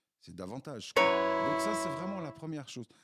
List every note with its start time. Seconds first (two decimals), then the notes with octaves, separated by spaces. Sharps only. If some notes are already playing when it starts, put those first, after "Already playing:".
0.97 F#2 E4 B4 C#5 A#5